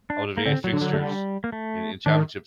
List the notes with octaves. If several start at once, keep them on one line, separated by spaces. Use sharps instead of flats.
D4
A#3
D3 C4
F#3
D3
F#3
A3
G3
A#3
A3
D#3 D4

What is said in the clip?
out of eight fixtures in, in championship.